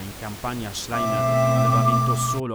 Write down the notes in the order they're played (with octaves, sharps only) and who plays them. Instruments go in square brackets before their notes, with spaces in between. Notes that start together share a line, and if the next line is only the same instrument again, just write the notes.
[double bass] B2 A3 [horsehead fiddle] C4 E5 [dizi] D6